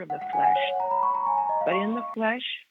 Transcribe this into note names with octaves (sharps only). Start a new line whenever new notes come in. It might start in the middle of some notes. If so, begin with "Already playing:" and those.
F#5
F#5
G#5
F#5
C#5
A#5
B5
C#6
A#5
G#5
A#5
D#5
F5
C#6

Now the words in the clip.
of the flesh, but in the flesh,